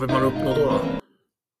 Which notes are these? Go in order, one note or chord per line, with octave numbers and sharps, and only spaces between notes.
D#4 E4 A#4
G#2 C3
D#4 F4
B2 A#4
E3 C4 C#4 E4 B4 C#5
E3 G#3 A#3 C4 D4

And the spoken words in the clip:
vill man uppnå då? då?